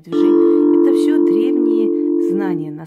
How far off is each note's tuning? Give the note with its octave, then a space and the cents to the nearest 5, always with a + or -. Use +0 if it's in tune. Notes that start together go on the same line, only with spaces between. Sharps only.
D4 +15 F4 -35 A4 +0